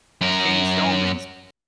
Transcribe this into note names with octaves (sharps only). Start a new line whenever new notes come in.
F#2 A#4